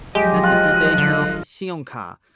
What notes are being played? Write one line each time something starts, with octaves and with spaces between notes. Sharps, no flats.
F3 F#3 G#3 G4 D#5
F4 F#6
D3